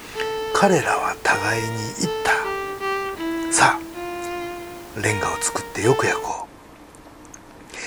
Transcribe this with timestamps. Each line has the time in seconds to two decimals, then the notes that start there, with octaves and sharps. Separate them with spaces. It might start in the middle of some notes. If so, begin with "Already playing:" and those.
0.16 A4
1.29 A#4
2.04 A4
2.43 G4
2.80 G4
3.17 E4
3.94 F4
5.07 A#4
5.83 A4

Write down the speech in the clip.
彼らは互いに言った。さあレンガを作ってよく焼こう。